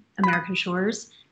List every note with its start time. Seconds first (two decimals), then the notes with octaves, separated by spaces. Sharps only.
0.24 B5
0.28 F#6
0.33 D#6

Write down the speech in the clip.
American shores,